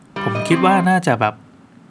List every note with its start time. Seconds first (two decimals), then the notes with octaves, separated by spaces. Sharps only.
0.16 G3
0.35 D#5
0.52 C4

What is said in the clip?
ผมคิดว่าน่าจะแบบ